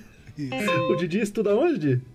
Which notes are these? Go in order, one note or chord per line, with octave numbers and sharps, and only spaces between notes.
C4
G#3
C5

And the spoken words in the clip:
Isso. O Didi estuda onde?